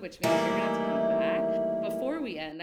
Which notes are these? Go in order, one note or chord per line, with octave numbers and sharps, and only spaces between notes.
D#3 E3 G3 A3 A#3 E4